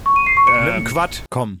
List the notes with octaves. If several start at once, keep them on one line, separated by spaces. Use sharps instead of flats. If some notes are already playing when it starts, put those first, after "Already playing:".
C#6
D#7
C7
C#6
C#7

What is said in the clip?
Mit einem Quad kommen.